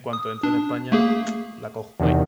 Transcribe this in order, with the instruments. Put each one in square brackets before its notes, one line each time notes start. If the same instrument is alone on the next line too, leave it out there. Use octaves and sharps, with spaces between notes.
[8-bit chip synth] D#6
D4
A3 A#3 G#4
[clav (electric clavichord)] E2 C3 D#3